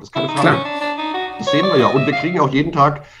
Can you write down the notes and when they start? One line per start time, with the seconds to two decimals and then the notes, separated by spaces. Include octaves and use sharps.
0.15 E4
0.28 D#4
0.40 D4
0.52 C#4
0.65 D4
0.81 D4
0.98 D#4
1.14 F#4
1.47 C#5
1.63 D5
1.79 D#5
1.95 E5
2.12 F5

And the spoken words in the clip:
Das ist keine Frage. Klar. Das sehen wir ja. Und wir kriegen auch jeden Tag